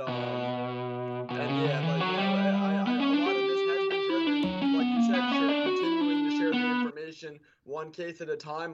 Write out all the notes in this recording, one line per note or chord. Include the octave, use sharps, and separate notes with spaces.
B2
B2
C#3
D3
E3
F#3
G3
B3
C#4
D4
G4
G4
E4
D4
F#3
C#4
B3
A#3
B3
C#4
D4
F#4
E4
D4
B3